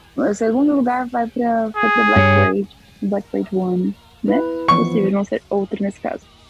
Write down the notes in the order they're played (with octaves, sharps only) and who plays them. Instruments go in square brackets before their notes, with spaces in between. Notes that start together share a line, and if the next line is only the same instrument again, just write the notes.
[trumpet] G#4
[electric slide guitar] G2 C#5
[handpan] E4 B4
[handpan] E3 F3 B3 [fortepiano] C#6